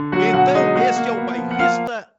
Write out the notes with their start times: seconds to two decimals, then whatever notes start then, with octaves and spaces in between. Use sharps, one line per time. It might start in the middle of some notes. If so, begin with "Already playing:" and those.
Already playing: D3
0.12 F#3 F#4 F#5
0.33 B2 F#4 F#5
0.54 G#3 D#4 D#5
0.75 A#3 F#4 F#5
0.96 A#3
1.17 B3
1.38 F3
1.51 F#5
1.59 A#3 F4 F5